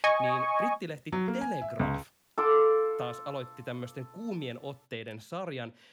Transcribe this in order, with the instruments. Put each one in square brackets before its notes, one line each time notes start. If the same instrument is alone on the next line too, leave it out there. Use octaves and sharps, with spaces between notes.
[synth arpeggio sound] D#5 G#5 C#6
[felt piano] F#3
A#3
G#5
E5
C#2
[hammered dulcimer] A4 F5 C6 D6